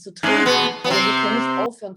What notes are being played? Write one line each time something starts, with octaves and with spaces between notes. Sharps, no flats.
G#2 G#3
B2 B3
B3
C3 C4